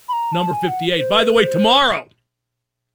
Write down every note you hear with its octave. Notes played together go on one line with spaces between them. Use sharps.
B5
A#5
A5
G#5
F#5
C5
B4
C5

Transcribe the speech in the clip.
number fifty eight. By the way, tomorrow,